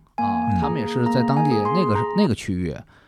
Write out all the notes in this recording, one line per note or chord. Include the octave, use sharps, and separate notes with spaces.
A#3 G#5
G#4 A#5
A#3 A#5
G#5
G#4
C6
G#4 A#5